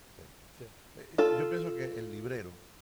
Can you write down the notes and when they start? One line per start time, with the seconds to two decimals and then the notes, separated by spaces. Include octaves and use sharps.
1.18 F4 A4